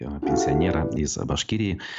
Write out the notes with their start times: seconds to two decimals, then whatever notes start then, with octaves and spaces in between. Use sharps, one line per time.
0.22 E4 F#4 G4 A4 F5 F#5
0.59 E4 B4 D5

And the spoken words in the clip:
пенсионера из Башкирии,